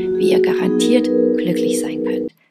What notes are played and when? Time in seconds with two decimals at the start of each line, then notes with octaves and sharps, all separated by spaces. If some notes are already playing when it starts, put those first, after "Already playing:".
Already playing: F#3 A#3 F4 F#4 G#4
0.15 G#4
0.36 G#4
0.58 F#3 B3 D#4 G#4
0.79 A#4
1.00 B4